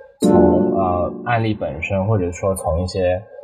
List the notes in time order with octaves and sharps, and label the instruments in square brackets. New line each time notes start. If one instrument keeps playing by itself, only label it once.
[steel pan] F#3 G#3 A#3 D4 F4 A4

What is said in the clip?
从呃案例本身或者说从一些